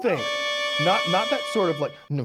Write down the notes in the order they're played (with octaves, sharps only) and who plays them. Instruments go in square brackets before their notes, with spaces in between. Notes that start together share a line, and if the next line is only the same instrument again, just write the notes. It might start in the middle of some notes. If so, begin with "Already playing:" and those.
[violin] D5 C#6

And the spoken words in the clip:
think. Not not that sort of like. No,